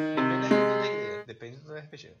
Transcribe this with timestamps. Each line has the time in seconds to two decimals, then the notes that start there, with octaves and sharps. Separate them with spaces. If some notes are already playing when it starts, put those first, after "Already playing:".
Already playing: D#3
0.17 C3
0.51 G#3